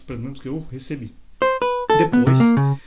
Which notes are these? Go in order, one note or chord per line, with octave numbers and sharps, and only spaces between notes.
C5
B4
A4
B3
C3
A#3
C#3